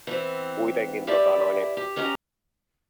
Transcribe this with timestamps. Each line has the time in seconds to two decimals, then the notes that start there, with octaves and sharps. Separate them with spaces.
0.07 E3 B3 C4
1.07 E4 G4 B4 D5 E5
1.77 G4
1.96 B3 C#4 G4 D#5 G#5 A#5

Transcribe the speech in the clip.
kuitenkin tota, noin, niin,